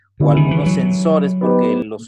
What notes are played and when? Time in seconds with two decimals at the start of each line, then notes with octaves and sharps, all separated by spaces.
0.20 D3 G#3 C#4 E4 G4
0.36 D#3
0.51 E3
0.66 F#3
1.41 B3 D#4 G4 C5 D#5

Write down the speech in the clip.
o algunos sensores, porque los